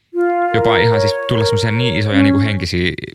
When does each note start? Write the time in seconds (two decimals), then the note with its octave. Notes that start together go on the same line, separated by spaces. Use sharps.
0.12 F4
0.52 A#4
0.92 C#5
1.31 A#4
1.72 C#5
2.12 C#4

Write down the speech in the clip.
jopa ihan siis tulla semmoisia niin isoja niin kuin henkisiä